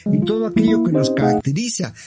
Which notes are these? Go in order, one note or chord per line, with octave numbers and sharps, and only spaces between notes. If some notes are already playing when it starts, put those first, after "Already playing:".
D#3 F#3 G#3
F4
E3 G3 A3 A#3 E4
A#3 E4
C4 C#4 D#4 G4 C5 D#5
A3 D#4 G#4 D#5 F5 F#5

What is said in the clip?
y todo aquello que nos caracteriza,